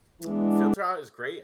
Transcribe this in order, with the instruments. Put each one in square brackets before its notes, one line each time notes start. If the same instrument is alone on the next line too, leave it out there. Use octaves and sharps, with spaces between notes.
[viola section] E3 G#3 B3 D4